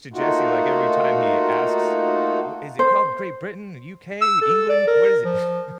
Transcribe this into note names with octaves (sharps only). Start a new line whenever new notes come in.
A3 A#3 D#4 F4 F#4
C5
E6
A4
D5
A#4
F3